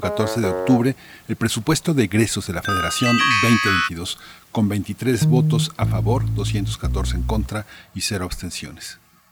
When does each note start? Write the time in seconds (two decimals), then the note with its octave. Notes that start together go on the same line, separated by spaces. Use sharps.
0.03 G#3
0.19 A2
0.43 F#2
2.65 D#6 G6
3.01 B6 E7 F#7
3.18 C#6 G#6 A#6 D7 F#7 G7
3.31 A6 B6 C#7 D#7
3.64 E6 F#6 B6
5.21 D#3
5.82 A1
6.84 B1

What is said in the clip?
14 de octubre el presupuesto de egresos de la Federación 2022, con 23 votos a favor, 214 en contra y cero abstenciones.